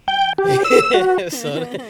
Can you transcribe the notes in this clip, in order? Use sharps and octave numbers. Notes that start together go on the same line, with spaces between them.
G5
G4
E6
F#4